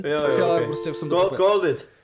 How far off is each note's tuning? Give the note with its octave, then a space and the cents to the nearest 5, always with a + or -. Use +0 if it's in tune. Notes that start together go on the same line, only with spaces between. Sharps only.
F4 -20 A4 +25